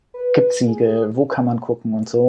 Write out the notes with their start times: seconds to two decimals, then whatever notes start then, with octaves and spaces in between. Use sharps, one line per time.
0.14 B4
0.68 G#4
0.86 G#4